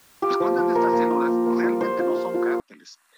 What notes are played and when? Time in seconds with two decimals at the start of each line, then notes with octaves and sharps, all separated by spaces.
0.22 F4 G4
0.40 F3
0.58 F3
0.75 A#3 A#4
0.93 A#3
1.11 F4
1.28 A#3
1.46 A#3
1.63 F4
1.81 F4 C5
1.99 F4
2.16 F4
2.34 F4